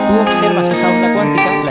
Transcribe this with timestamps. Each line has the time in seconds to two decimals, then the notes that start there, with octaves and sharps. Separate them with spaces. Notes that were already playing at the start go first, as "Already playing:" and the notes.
Already playing: G#3 C4 D#4
0.26 F3 G#4
0.71 A#3 D#4
1.15 D3
1.38 G4